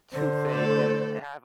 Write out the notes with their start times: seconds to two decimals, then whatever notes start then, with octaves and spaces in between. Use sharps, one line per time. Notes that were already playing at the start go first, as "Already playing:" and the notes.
0.13 D3 C5
0.48 A2 A4 D5